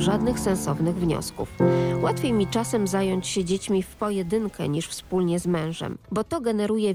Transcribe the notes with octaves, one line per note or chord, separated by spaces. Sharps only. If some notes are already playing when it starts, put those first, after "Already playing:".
Already playing: D2 D3 F3
C3 F3 C4